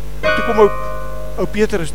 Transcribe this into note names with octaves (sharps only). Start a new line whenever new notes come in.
C5 D#5 C#6 D6 F#6